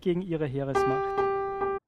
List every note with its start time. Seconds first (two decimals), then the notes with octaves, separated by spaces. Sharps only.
0.75 G4
1.18 G4
1.61 G4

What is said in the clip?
gegen ihre Heeresmacht.